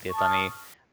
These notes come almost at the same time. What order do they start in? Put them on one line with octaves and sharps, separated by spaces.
C#6 A5 D#6 F6